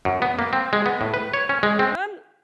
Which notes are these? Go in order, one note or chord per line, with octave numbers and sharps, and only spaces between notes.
F#2
B3
A#3
C4
G#3
B3
A2
B4
C#5
C#4
G#3
C4